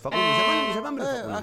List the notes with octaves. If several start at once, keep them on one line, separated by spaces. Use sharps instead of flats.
A3 C6